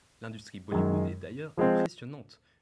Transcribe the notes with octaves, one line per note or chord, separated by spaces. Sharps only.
F#2 D#3 G#3
F3 G#3 C4